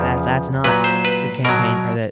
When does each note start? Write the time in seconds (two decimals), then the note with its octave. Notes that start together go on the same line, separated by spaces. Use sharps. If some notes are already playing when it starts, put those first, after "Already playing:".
Already playing: E2 C#3 F3
0.64 A#2 F#3 B4
0.84 C5
1.05 B4
1.45 B2 F#3 A#4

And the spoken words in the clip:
that that's not the campaign or the